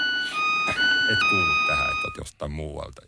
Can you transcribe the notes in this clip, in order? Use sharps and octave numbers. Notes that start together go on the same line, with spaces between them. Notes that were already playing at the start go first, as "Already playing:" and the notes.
Already playing: F#6
D#6
F#6
D#6